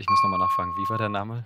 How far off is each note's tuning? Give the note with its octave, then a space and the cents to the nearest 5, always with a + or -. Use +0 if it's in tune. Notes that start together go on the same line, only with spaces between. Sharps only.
C#6 -35